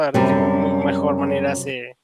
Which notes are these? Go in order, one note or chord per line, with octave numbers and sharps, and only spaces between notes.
F#2 C3 G3